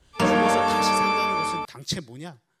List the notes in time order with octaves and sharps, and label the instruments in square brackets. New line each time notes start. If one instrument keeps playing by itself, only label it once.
[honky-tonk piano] G2 D#4 C#5 [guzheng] A#3 [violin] A4 D6